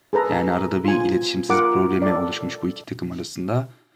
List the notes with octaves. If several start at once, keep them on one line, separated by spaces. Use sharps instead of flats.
G#4 A4 B4 A#5
F4 G#5
F4 A#4 F#5 D6
A4 D5